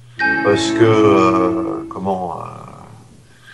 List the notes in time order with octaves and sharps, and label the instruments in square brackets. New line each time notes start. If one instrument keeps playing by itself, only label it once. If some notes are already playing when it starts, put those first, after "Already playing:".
[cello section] D2 C#4 A4 [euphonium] E4 [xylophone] G#5 G6 A#6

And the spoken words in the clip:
parce que euh, comment